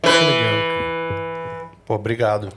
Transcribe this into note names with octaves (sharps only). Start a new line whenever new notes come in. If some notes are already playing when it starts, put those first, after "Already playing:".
E3 B4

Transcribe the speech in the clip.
Que legal, cara. Pô, obrigado.